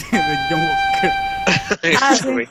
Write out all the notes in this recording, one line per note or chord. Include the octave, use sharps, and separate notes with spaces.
G5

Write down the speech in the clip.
De, John Walker. Ah, sí.